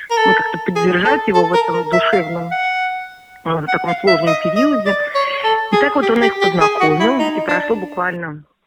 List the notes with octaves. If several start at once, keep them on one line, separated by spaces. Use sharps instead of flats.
A#4
A4
G#4
A4
A4
A#4
A#4
E5
F5
F#5
F#5
F5
E5
D#5
D#5
D5
C#5
A4
G#4
G4
G4
G4
G#4
F#4
E4
D#4
D4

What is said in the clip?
ну, как-то поддержать его в этом душевном э, в таком сложном периоде. И так вот он их познакомил, и прошло буквально